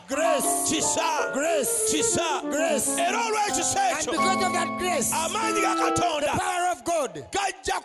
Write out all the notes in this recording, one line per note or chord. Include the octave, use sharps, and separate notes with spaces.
C#4 C6 D6 E6
F5 A#5 C#6 D6
C#4 D#4 F#4 G#4 F5
A4 D5 D#5 G#5 A5 B5
G4 A#4 B4 C#5 E5
G#4
A#4
A4
A#4
F4
F#4
D4
C#4
A3
C#4
B3
C4 F#5 G5
A2 C3 C#6 C#7
E4 E5
A#4 B4 G5